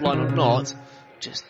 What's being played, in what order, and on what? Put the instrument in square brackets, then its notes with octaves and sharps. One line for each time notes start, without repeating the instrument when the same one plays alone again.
[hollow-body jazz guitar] F3
[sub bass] B2 [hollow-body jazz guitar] D#3
[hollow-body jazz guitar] C#3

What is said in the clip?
line or not. Just